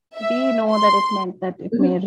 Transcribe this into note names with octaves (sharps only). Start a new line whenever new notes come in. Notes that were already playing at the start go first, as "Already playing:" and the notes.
E5
C6